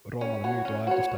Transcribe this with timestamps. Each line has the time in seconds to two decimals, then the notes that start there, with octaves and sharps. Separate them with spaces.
0.21 C#4
0.44 F#4 C#5
0.65 C#4
0.87 F#4 C#5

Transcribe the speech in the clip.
Roomalle myytyä ajatusta,